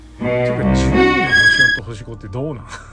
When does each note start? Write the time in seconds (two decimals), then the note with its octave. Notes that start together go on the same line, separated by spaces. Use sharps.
0.22 B2
0.63 C2
0.95 F#4
1.30 G#6